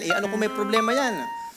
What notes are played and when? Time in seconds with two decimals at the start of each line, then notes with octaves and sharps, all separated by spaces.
0.10 F5
0.25 G3
0.46 C4
0.76 D6
0.90 E5
1.04 A#5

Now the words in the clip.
Eh ano kung may problema yan?